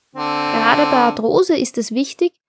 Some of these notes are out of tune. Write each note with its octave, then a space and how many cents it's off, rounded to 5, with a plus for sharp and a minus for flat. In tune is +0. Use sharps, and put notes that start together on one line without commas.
D3 +0 C4 +0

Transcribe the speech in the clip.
Gerade bei Arthrose ist es wichtig,